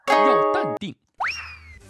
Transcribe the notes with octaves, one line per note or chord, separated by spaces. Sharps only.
D#4 G#4 C#5